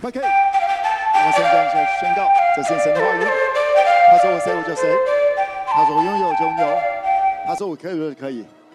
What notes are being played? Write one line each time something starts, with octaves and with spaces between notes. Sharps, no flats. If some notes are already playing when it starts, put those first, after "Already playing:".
G5
G5
F5
G5
A5
G5
D5
F5
G5
G5
G5
F5
F5
D5
C5
A4
A4
D5
C5
D5
G5
F5
F5
D5
A4
C5
D5
G5
C6
A5
A5
A5
G5
F5
D5
F5
G5